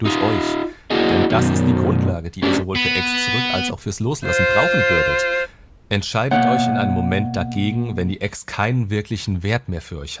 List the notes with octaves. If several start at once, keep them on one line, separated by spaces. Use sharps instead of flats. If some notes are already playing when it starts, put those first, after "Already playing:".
D#4 F4
A#3 D4 E4 F#4 G#4 D#5
F#2 B2 D#3
A3 C#4 D4 G4 B4
B3
F4 C5
B2 A#3 C#5 E5 F#5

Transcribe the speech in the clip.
Durch euch. Denn das ist die Grundlage, die ihr sowohl für Ex zurück als auch fürs Loslassen brauchen würdet. Entscheidet euch in einem Moment dagegen, wenn die Ex keinen wirklichen Wert mehr für euch